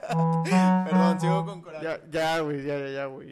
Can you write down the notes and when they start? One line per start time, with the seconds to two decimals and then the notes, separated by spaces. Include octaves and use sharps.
0.11 E3
0.51 F#3
0.91 F#3
1.18 E3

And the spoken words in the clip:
Perdón, sigo con coraje. Ya, ya, güey, ya, ya, ya, güey.